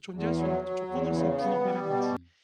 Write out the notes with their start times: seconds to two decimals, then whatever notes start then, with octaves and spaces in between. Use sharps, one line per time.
0.14 E2
0.39 F#3
0.63 F#3
0.88 E2
1.12 C#3
1.37 B3
1.62 G3
1.86 B2